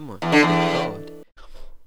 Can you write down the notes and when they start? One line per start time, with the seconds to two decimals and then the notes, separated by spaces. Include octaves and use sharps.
0.22 E2
0.32 D3
0.43 E2